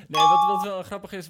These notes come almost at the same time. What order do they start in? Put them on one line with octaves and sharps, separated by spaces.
C#6 G#5 D6